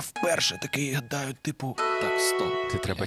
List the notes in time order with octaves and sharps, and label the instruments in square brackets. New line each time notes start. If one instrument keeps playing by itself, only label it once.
[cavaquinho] G#5
[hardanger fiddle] F#4 E5 [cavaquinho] A4 B4 D#5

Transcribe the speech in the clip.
вперше такий гадаю, типу, так, стоп. Це треба